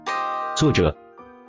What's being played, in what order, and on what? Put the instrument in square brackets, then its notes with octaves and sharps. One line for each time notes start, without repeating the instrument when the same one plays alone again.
[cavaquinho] G4 C5 D#5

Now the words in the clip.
作者